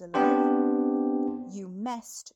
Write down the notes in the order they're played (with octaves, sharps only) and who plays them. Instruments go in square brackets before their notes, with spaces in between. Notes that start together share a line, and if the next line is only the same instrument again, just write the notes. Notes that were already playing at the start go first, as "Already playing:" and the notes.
[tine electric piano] B3 C4 D4 G4 C5